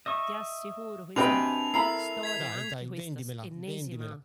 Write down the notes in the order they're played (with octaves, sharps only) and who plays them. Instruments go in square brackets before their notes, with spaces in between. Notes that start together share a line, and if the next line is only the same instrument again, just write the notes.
[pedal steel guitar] D#5 E5 C#6
[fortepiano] C3 B4 G5 [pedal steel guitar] D4 G#5 [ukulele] F#4 D#5 [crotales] F7
[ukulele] E4 A#5 B5 [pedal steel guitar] A4 A#4 E5 [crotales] C7
[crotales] G#6 B6 F7